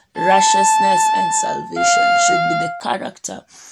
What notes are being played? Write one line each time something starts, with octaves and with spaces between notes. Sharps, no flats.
A5
F5